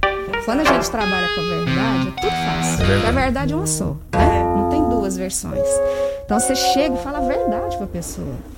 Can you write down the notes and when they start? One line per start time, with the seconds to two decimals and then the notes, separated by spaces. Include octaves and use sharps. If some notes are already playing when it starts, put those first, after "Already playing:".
0.03 G4 D5
0.33 A#4
0.65 E3 F3 C#4 G4 C5 D5
1.01 G#4
1.67 C3
2.18 E2 F#5
2.81 F4 D#5
3.38 D#3
4.13 F2
5.52 C4 G#4 C5 C#5
6.31 C#4 F#4 C5 F#5
6.74 F3
7.14 F4 C5 F5